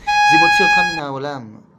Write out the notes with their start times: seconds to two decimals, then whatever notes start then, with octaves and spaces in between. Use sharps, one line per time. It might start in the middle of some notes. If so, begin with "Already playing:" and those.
0.07 G#5